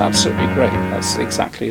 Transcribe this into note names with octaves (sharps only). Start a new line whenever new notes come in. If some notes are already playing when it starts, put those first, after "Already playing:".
Already playing: G#2
F#2
F#2
F#2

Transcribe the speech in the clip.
absolutely great. That's exactly